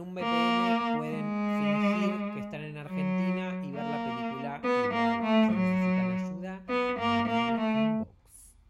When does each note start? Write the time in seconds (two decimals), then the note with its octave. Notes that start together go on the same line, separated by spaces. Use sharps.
0.23 A#3
1.11 G#3
2.87 F#3
3.76 A#3
4.64 B3
4.93 A#3
5.23 A3
5.52 F#3
6.69 B3
6.99 A#3
7.28 A#3
7.57 A3